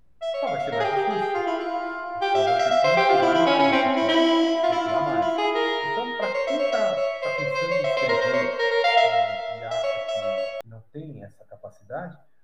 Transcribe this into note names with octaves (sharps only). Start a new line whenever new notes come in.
E5
C#5
F5
E5
A#4
G#4
G4
G4
G#4
G4
F4
E4
F4
G4
E5
F5
E5
E5
C5
G4
F4
E4
E4
C#4
C#4
C4
E4
E4
F4
E4
F4
F4
E4
G#4
A#4
C5
C#5
E5
C#5
E5
C#5
C5
C5
C5
C#5
E5
C5
A#4
C5
C#5
A#4
A#4
F5
E5
E5
C#5
E5
C#5
C#5